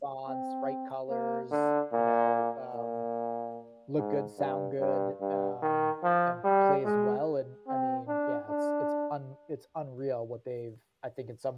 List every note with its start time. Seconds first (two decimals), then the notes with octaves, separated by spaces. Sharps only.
0.27 C4
1.10 A#3
1.51 D3
1.92 A#2
2.74 A#2
3.97 G#2
4.38 G2
4.79 G2
5.20 G2
5.62 D#3
6.03 F3
6.44 G3
6.85 G#3
7.67 C4
8.08 D4
8.49 D4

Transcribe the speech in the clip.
fonts right colors you know um, look good sound good um, and plays well. And i mean yeah it's it's un it's unreal what they've I think in some